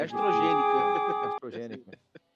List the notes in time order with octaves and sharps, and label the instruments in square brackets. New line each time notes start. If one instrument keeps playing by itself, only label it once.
[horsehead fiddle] G#4 [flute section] G5 D6 D#6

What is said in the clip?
É Astrogênica. difícil. Astrogênica.